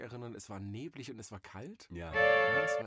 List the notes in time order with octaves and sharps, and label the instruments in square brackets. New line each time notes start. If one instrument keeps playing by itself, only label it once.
[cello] A4 [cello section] C#5 D5 F5